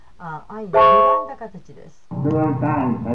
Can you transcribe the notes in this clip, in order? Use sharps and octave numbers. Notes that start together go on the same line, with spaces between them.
G#4 C5 E5 A5 C#6